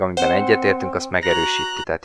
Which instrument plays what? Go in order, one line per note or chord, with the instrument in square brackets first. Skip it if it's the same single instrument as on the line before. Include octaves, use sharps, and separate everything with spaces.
[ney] C4 [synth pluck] C5 [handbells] F#5
[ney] F#4 [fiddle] A#5 F#6 [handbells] A#6